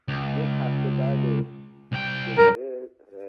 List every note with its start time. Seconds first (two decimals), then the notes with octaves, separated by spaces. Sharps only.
0.08 C#2
1.92 C2 G5
2.38 F#2 G3 A#4